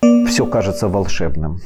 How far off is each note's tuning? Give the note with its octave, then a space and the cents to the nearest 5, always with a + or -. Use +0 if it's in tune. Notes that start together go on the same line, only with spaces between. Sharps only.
A#3 +40 D5 +0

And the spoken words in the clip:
Все кажется волшебным.